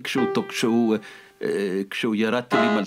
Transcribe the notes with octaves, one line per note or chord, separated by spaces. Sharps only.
G4
G#3 F4 E5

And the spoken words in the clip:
כשהוא, כשהוא, אה, כשהוא ירד טילים על